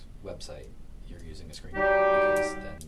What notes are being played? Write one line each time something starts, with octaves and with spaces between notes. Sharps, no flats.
F#3 G3 D#4 G4